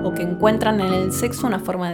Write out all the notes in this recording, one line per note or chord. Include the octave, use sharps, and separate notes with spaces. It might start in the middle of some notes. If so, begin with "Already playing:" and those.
Already playing: A1 A2 E3 A3 F#6
E2 C#3 F#3
E6
F#1 E2 C#3 E3 B3 D#6
F#1 F#2 C#3 F#3 A3 C#6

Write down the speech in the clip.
o que encuentran en el sexo una forma